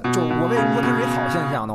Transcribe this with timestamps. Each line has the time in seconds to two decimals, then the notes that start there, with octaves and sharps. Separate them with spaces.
0.04 B2
0.31 B2
0.56 C#3
0.83 B2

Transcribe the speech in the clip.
就我为什么说他是一好现象呢？